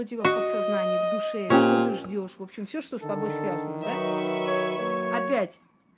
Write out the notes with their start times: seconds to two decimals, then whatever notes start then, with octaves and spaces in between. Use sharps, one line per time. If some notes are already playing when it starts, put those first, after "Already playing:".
0.25 F#4 D#5
1.50 A#2 C4 C#4 G4
3.02 D3 D#3 A4
3.82 F#3 D#4 B4 E5 C#6
4.47 C#5
4.79 F#3 A#3 C#5